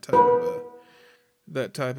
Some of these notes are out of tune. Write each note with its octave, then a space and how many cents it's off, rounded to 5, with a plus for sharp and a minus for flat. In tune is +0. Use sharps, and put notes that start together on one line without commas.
B4 -25